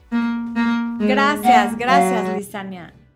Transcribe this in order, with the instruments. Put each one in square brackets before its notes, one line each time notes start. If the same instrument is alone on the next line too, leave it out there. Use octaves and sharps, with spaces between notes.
[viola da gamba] A#3
A#3
G#3
[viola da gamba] A#3 [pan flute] F#5
[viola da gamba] F#3 [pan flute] F5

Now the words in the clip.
Gracias, gracias, Lisania.